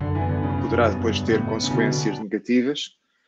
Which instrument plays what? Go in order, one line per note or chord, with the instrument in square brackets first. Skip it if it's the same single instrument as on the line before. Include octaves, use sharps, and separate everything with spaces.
[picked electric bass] F#2 [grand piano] D3
[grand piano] E3
[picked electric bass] B3
[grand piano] D3
[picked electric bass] F#2 [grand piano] C#3
[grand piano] C#3
[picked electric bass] F#2
[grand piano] B2
[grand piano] G2 [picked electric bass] B3
[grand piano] G2 [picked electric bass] C#3
[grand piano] A2 [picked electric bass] B3
[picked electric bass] B3
[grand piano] C#3
[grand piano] B2 [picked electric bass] D3
[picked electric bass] D4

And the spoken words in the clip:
que poderá depois ter consequências negativas,